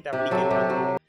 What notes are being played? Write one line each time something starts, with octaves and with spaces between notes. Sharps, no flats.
C3 G4
F#3 A4
C3 G4
F#3